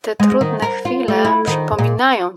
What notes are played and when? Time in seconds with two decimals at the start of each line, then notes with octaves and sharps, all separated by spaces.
0.20 G#3
0.41 D#3
0.62 A#4
0.85 F4
1.08 A3
1.25 E4
1.47 D#3
1.79 A#2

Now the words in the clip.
te trudne chwile przypominają